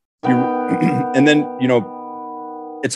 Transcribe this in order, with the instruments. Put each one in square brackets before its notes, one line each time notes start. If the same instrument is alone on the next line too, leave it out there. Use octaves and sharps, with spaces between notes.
[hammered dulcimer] D#3 B3 G5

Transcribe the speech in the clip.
you, and then you know, it's